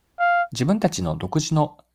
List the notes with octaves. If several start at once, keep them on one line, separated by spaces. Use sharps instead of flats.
F5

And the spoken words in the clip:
自分たちの独自の